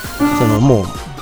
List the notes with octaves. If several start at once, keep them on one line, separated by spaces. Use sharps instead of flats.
D4